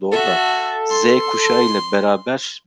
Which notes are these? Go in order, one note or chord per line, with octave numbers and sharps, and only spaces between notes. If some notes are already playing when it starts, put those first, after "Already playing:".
F#4 A4 E5
C6